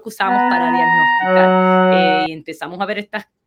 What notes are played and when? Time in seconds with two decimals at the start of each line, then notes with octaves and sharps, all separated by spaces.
0.25 B3 A#5
0.50 B3
0.74 A#5
1.20 F#3 F#5